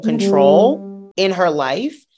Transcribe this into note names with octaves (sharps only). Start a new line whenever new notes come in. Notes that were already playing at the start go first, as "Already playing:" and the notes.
A3
A#3
G3